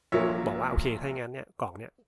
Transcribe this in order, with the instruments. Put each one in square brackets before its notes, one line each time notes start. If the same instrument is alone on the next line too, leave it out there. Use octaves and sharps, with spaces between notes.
[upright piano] A#1 A#2 F#3 A#3 C#5 E5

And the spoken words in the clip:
บอกว่าโอเคถ้าอย่างนั้นเนี่ยกล่องเนี่ย